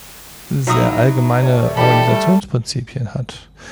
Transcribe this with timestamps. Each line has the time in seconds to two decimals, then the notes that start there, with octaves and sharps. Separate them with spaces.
0.67 F#3 D#4 E4 E5 D#6
1.43 G3 A3 C#5
1.77 E3 G3 D#4 G4 A4 D5 B5
2.07 G3 A3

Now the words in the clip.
sehr allgemeine Organisationsprinzipien hat